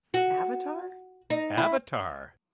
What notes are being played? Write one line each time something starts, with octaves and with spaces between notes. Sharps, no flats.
F#4
D#4
E4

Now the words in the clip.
Avatar? Avatar.